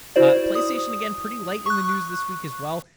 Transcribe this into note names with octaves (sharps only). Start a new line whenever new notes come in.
E4 F#4 C5 D5
D#6
C#6 F#6